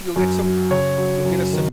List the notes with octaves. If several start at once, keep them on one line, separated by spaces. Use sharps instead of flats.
F#2
F#3
C#3 C#5
F#3
F#2
D#3